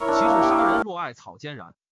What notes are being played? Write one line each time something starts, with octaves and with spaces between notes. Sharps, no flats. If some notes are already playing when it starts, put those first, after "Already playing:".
Already playing: E4 A#4 C#5 E5
D4
A#3
G4
F5